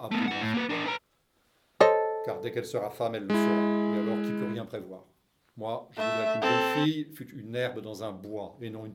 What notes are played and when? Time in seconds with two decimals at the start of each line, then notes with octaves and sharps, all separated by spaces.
0.11 A3 B3
0.28 E4 F#5
0.41 A2
0.54 A#3 B4
0.69 D4 A#4
0.86 B4 A#5
1.80 A4 C5 C#5 D#5
3.30 G#3 E4
5.97 A3 E5
6.42 C4 A4